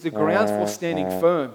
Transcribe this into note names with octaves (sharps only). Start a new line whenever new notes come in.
G#2
F#2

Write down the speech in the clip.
the grounds for standing firm,